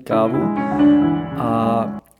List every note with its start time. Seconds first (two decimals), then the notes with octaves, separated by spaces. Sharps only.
0.11 C#3 E4
0.34 E4
0.41 G#3
0.57 C#4
0.71 D2
0.79 D4
1.02 E3 E4
1.32 C#3
1.63 G#3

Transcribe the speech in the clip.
kávu a